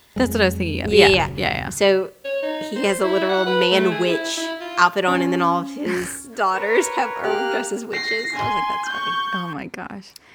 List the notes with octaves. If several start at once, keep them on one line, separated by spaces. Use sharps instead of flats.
F2 F#3 G#3
F1 G#2 F3 F#3
D#1 F#2 C#3
C#5
D#4
C5
E4
F#5
B4
A3
G#4
E4
E4
F4
C#4
A#4 B4 C#5
A#3 G4 F6 F#6
A#6 C7
G#5 C6
C#6 G6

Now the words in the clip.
That's what I was thinking of. yeah, Yeah, yeah, yeah, yeah. So he has a literal man witch outfit on, and then all of his daughters have are dressed as witches. I was like, that's funny. Oh my gosh.